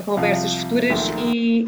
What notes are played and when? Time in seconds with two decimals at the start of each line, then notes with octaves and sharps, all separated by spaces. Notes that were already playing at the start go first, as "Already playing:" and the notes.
0.17 C2 C3 F3 F5
0.90 A#1 G#2 D#3 F#3 A3 E5